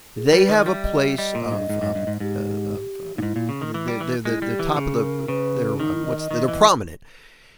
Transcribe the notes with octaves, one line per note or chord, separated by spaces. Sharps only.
G#4
G3 A#4
B4
D#3 D#5
G3 E5
D#5
E5
G3 D#5
A#2
D#5
G2
G#2
G#2
G2
G#2
G#2 G4
A#2 D#4
G#2 E4
A#2
C#3
D#3
E3
G3
E3
G#3 E4
G3
G4
E3
C#3 G#4
A#4
C#3 B4
D#3 D#4
E4
D#5
D#5
D#3
E3